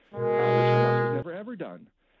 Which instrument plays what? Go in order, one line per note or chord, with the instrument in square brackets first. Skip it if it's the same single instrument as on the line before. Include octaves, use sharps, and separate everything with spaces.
[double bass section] B2 [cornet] G#3 [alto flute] A#4